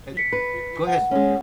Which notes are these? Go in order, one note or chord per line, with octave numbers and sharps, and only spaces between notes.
B6 C#7
B4
F#5
G#3 C#4